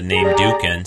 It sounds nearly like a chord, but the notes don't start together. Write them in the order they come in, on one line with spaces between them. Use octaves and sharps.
G#4 A#5 G4 D5